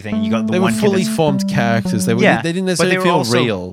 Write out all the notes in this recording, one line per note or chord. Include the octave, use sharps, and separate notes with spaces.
A3
G3
F#3